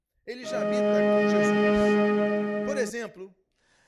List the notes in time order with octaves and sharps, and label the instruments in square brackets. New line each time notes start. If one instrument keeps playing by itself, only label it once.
[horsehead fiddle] G#3 D#5